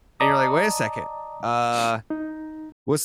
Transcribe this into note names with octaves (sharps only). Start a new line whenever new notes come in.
D5 D#5 A5 A#5 D6 D#6
D#4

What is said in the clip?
and you're like, wait a second, uh, what's